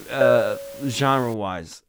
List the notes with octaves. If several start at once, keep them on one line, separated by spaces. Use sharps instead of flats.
C#5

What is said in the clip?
uh, genre wise.